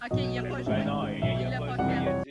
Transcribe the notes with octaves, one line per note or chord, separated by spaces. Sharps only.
B1 B2 F#3 D#5
A1 G#2 D#3 E5
B1 B2 F#3 E5
F2 C3 E3 G3 F#5
C#5